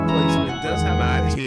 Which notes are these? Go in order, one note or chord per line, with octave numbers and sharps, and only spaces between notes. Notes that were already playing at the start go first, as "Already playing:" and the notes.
Already playing: F#2 E3 G#3 C#4 E4
A#5
G#5
F#5
E2 D#3 G#3